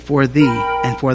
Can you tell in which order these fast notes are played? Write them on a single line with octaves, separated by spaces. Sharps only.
A#4 B5 G5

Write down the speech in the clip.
for thee and for